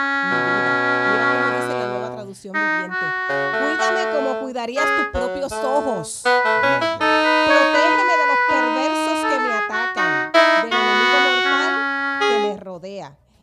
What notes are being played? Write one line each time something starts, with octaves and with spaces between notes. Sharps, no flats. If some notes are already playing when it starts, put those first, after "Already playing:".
Already playing: C#4
B2
D#4
F#4
C#3
A3
A3
C#4 G#4
F#3
A3
B3 B4
A3
C#4
E4
D#4 A4
B4
C#5
B4
D#4
A4
A4
G#4
F#4
D#4 F#4
D#4 E4
B3 F#4
C#4
G#4